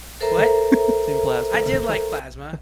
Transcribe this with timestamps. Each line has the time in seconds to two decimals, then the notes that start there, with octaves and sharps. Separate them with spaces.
0.21 A4 A#4 C5 E5 A#5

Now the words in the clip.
what? Team Plasma. I did like plasma.